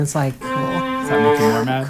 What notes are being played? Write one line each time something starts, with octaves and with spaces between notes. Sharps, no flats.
C4
D3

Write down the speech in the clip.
it's like, cool. Does that make you more mad?